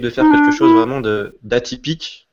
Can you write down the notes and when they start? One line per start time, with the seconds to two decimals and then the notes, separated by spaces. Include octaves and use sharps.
0.20 D#4
0.31 D4
0.60 E4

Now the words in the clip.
de faire quelque chose vraiment d'atypique.